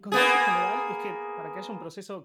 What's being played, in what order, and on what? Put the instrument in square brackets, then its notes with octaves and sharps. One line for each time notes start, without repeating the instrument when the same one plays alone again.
[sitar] A#3 B3 G#4